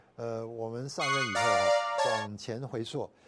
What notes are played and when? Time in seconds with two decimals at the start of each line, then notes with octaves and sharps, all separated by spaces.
1.00 C#6 D#6 F#6 C7
1.35 D5 F5 A#5 D6
1.98 C#5 A5 G#6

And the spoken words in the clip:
呃，我们上任以后哈，往前回溯，